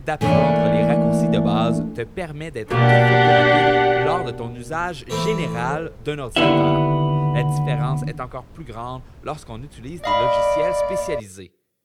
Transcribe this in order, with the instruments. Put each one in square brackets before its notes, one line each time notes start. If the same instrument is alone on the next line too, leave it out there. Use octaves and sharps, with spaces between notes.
[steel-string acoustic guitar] E3 A3 A#3 D4 C#5
[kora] B2 A#3 [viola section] D4 G4 F#5
[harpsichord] E3 A3 C4 E4
[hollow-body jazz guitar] D#2 D3 B3 E4 E5
[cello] D5 [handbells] D#5 F5 B5